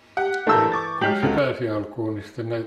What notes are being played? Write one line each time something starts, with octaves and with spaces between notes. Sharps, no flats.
G4 F#5
G2 E3 A3 A#4 A5 E6 G6
C#6 D6 A6
F#3 G#3 G4 F6 G6 B6 F#7
C#2 F#4 A4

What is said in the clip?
Niin kun se pääsi alkuun, niin sitten